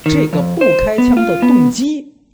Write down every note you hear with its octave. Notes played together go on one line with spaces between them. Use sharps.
D#3
F2
C5
B3
F4
B3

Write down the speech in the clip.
这个不开枪的动机